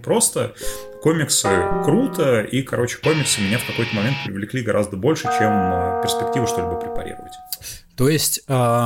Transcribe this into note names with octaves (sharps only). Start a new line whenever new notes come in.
G#4 C5
G3 D#5
F3 F#4 G4
C#3 A#4
A#3 F#5 D#6 G6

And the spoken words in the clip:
Просто комиксы круто, и, короче, комиксы меня в какой-то момент привлекли гораздо больше, чем э, перспектива что-либо препарировать. То есть, э,